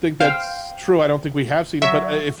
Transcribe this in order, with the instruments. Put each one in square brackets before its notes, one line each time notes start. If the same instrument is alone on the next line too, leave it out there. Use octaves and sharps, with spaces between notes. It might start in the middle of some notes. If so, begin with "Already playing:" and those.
[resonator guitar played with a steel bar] C5 G5 [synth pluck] F5
[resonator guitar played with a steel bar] F#3 [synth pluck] E5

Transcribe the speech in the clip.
think that's true. I don't think we have seen it, but uh, if